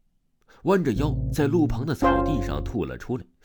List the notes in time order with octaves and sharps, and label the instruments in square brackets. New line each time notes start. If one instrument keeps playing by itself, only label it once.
[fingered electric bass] A1 C3
A#2
[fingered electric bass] F#1 [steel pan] C#4 F4 C5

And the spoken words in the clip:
弯着腰在路旁的草地上吐了出来，